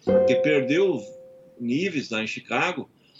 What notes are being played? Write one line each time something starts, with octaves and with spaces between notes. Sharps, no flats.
F#4 C5